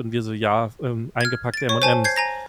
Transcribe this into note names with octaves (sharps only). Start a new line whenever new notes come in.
F6 G#6
A6 D7
C#5 C#6
C5 G#5 A5
G6 G#6 C7
G#5 A#5 A#6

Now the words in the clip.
Und wir so, ja, ähm, eingepackte M&M's.